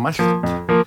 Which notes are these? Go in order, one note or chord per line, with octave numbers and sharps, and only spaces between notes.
F3 A#3
F2
F3 A#3